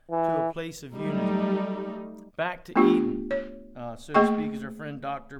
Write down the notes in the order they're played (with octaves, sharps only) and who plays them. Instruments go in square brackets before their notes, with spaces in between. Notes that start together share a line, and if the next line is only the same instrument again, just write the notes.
[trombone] E3
[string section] F#3 G3 A3 D#4
[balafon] A3 B3 D4 F4 G4
C#5
A3 A#3 G#4 D#5 G5 C#6